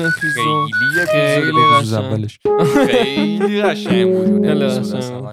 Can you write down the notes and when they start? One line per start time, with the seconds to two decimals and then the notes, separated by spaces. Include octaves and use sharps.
0.04 F#6
0.21 G#6
0.38 C#6
0.72 F#6
0.93 G6
1.07 D#5
1.42 F#6
1.53 C#6
2.45 G#4
3.17 G#3
3.90 F#3
4.26 G#3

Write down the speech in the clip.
اپیزود. خیلی اپیزود خیلی قشنگ. اولش. خیلی قشنگ بود اون خیلی اپیزود